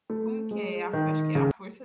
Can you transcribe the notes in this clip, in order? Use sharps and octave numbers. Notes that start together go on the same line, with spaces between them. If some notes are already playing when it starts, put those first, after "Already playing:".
A3
G#3
D#3
C#3